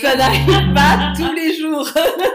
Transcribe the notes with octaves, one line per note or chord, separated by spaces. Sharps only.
C#2 C#3 A#3
F#3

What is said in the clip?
Ça n'arrive pas tous les jours.